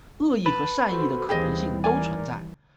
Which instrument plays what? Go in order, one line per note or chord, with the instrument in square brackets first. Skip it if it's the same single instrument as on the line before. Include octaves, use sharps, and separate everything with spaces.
[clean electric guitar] B4 [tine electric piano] A5
[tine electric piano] F#4 A4 C5
[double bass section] D#2 E3 G3 [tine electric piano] A#3 C4 [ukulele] G4 G#4 D#5
[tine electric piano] A#4 D5 [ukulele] G#5